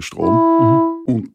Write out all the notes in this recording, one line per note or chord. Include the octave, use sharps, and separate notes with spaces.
E4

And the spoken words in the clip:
Strom mhm. und